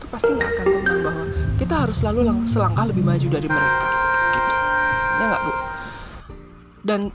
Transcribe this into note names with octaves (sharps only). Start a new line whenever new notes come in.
A#4
A#6
G4
G6
D#2
G#1
F3
C3
E2
A#3
A2
C3
G3
C#3
A#4 C5 G5